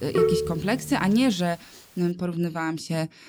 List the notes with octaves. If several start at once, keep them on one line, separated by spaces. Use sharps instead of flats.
F#4 A4